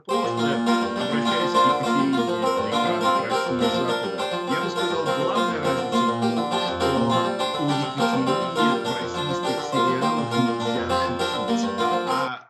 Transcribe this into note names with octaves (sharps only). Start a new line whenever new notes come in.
A#3 G4 C5
A#2
A#3 F4
A#2
G3 A#3 F4 A#4
G2
G3 D4
A#2
G3 D4 F4
F3
A#3 D4 F4 C5
D3
A#3 F4 C5
G3
A#3 F4
F3
C4 A#4
G2
D3 A#3 D4 F4
F3
C4 F4 A#4
G3
C4 G4 A#4
F2
C3 A#3 D4 A#4
F3
D4 A#4
G3
D4 G4 C5
F3
C4 A#4
F3
D4 F4 A#4
G2
F3 C4 A#4
C3
A#3 F4 C5
F2
F3 C4 A#4
D3
A#3 F4 C5
A#2
A#3 G4
D3
F3 D4 G4
F2
F3 C4 G4 A#4
A#2
F3 C4 F4
G3
D4 G4 C5
D3
G3 D4 G4
C3
F3 A#3 G4 A#4
G2
G3 C4 G4
C3
A#3 D4 F4 A#4
G3
D4 A#4
F2
F3 D4
F3
D4 G4 A#4
D3
A#3 F4 C5
F3
A#3 G4 C5
A#2
A#3 F4 A#4
A#2
D4
A#3
F2
F3 C4 G4 C5
F2
F3 D4 G4 A#4
D3
G3 A#3
G2
D3 A#3 F4
F3
C4 A#4